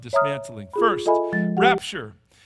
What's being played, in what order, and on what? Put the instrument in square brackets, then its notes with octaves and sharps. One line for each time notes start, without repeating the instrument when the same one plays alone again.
[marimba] C#5 E5 A#5 D#6 F6
F4 G#4 B5
F4 A4 D#5 E5 G#5 B5
F3 G#3 A6
G4 F#5